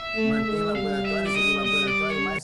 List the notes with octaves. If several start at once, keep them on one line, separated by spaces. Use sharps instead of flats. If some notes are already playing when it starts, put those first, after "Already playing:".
Already playing: E5
A3
G#3
G3 F5
E5
D5
D#5
D#5
D5
C#5